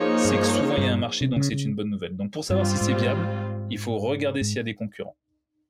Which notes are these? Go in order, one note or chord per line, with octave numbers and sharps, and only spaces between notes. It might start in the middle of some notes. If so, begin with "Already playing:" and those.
Already playing: F3 A#3 D#4 G#4 C#5
G2
G2
C3
C#3
C#3
G2 G3 C4 F4
G#2
G#2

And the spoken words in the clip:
c'est que souvent il y a un marché, donc c'est une bonne nouvelle. Donc pour savoir si c'est viable, il faut regarder s'il y a des concurrents.